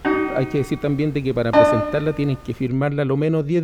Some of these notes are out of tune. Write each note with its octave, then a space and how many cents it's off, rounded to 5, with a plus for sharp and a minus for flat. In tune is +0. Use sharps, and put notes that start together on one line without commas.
D#4 +0 F#4 +45
D4 +25 D#5 -40